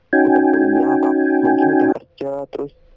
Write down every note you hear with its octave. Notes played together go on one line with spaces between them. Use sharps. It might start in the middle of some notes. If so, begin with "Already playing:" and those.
C#4 D#4 F#4 G5 G#5